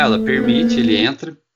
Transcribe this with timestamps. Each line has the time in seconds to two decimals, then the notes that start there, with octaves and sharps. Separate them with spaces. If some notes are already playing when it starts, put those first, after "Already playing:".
Already playing: A3
0.36 B3
0.44 A#3
0.67 B3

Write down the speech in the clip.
Ela permite, ele entra.